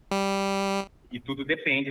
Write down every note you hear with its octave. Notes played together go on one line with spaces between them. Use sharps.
G3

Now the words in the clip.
E tudo depende,